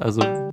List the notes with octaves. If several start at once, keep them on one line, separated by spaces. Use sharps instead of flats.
G3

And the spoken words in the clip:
Also